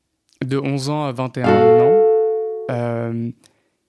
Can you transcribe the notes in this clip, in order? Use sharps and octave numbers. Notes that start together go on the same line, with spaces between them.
F#4 A4 F5